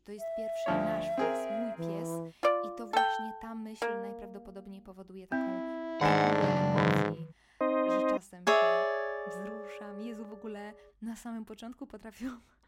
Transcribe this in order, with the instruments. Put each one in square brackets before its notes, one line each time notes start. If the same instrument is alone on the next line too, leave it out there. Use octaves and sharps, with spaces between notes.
[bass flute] E5
[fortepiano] D2 F3 C#5
C4 G#4 A#4
[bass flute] E3
[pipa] F4 D5
A4 G5
A#3
[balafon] C4 [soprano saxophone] E4
[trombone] G#2 [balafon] D#3 G#5 [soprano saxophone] D4 [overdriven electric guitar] F#5
[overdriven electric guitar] C#3 F#3
[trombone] G#2 [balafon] D#3 E3
[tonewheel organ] C4 D#4 C5 D#5
[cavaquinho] G#4 C#5 D5 E5